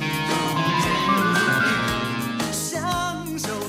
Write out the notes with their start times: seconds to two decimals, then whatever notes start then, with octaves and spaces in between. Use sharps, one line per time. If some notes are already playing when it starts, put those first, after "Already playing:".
Already playing: D#3
0.56 E3 C6
0.70 F3
0.74 B5
0.83 F3
0.91 F#3 C6
1.08 G3 D6
1.21 F3 F#6
1.34 F#3 G6
1.47 C3 F#6
1.60 A#2 F6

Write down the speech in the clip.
度日如年，享受